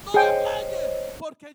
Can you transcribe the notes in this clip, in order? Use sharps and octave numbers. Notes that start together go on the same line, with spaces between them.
G#4 C5 C#5 D#5 G5